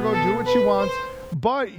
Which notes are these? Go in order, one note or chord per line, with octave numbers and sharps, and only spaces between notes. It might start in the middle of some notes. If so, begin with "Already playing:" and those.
Already playing: B2 B3
A4
B4
C5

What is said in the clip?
go do what she wants, but